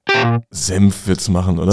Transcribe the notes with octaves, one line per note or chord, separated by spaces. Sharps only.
G4
A#2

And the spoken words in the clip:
Senf wird's machen, oder?